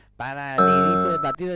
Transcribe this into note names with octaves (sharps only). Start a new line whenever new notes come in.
F#2 E6